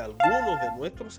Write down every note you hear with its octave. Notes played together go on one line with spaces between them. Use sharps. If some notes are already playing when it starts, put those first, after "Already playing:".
F5 A5